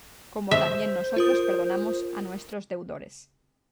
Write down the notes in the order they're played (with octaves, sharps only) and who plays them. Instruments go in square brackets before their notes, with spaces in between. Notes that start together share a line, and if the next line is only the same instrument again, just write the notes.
[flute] C5 [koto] E5
[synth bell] F4 A#4 D#6